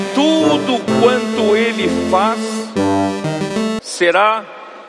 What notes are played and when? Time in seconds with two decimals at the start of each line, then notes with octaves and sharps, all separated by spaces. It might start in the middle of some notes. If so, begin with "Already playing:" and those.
Already playing: G3
0.40 A#2 D3
0.87 A2 C3 A3
1.35 G2
1.82 F2
2.76 G2 G3
3.24 D#3
3.41 G3
3.51 G3
3.56 A3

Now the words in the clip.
tudo quanto ele faz será